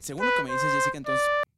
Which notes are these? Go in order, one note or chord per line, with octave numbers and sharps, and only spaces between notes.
B4
C5
D5